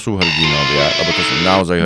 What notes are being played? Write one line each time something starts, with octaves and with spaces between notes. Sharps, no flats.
A5 A#5
C#2 F4
F#4 E5
D#4 A4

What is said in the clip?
sú hrdinovia, lebo to sú naozaj Mhm.